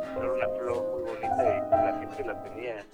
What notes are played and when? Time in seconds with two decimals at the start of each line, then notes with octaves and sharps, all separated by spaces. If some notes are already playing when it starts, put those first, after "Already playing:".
Already playing: D#5
0.16 C5
0.42 D#5
0.68 C5
1.23 G5
1.31 F#5
1.39 E5
1.46 D#5
1.72 E5 G5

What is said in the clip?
era una flor muy bonita y pues la gente la tenía.